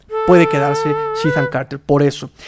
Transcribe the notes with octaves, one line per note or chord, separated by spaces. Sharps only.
A4
B4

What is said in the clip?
puede quedarse Ethan Carter por eso.